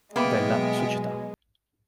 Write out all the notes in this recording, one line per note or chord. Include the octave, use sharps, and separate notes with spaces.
B2 F#3 G#3 A#3 B3 B4 E5 G5